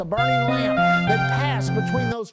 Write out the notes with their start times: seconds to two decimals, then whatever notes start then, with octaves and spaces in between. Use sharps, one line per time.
0.17 C3 F5
0.48 C4 D#5
0.77 F3 F5
1.07 C3 G5
1.37 C3
1.67 F3 G5
1.97 A#2